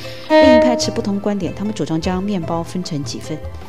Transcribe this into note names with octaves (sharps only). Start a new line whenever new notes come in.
D#4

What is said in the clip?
另一派持不同观点，他们主张将面包分成几份。